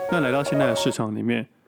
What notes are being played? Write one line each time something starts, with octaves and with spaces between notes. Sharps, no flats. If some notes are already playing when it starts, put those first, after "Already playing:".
Already playing: C#5 F#5
A#4
C#5
D#5
C#5
A#5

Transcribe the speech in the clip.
那来到现在的市场里面。